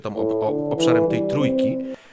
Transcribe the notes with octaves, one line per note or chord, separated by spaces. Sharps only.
A2
D3
E3
G3
C4